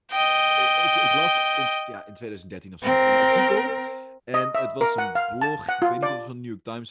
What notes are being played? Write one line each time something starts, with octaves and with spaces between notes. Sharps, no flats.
D#5 G5
C4 A#4
D#5
E5
A#4
F#5
F5
A5
F#5
F4
D5